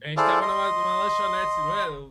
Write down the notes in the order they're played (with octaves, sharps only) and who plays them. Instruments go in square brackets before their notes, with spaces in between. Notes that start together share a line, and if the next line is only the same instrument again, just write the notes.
[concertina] E4 G#4 A4 C5 D5 F5
D#5 C6